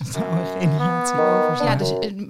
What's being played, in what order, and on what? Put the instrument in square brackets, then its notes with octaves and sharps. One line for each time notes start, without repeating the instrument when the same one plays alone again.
[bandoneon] F#2
B3
[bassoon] D#3
D4
F#2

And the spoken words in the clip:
Dat zou een generatie overslaan. Ja, dus eh,